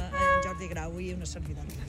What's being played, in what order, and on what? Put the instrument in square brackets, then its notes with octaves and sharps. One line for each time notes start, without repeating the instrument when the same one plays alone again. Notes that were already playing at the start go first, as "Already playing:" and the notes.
[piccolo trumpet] C#5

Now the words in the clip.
en Jordi Grau i una servidora.